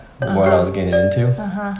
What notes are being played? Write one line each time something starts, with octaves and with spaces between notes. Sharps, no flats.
C#5
G4
D5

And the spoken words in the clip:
what I Uh-huh. was getting into. Uh huh.